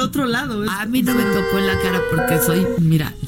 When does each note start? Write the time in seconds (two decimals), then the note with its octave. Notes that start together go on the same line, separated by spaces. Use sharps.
1.07 G4 A#4 C6 G6
1.88 B4
2.18 B3 A#4 C5